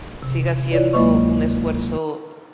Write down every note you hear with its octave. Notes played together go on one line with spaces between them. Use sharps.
C3
E4 F4 C#5 D5
D2 F#3 G#3 A#3 D#5 C#6